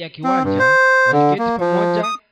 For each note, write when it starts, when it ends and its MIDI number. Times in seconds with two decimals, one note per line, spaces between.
0.24 0.43 60
0.44 0.58 43
0.59 1.11 72
1.12 1.33 50
1.39 1.56 58
1.60 2.00 53
2.03 2.14 87